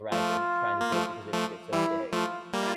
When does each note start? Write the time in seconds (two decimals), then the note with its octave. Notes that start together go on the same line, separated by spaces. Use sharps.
0.12 F3 A3 F4
0.81 A#3
0.92 F3 A3
1.33 F3 A3
1.73 E3 G3 E4
2.13 F3 A3 F4
2.53 G3 A#3